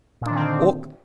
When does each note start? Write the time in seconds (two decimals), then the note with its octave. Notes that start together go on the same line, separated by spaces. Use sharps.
0.22 A#2
0.26 D4
0.31 D#3
0.35 C4
0.40 D3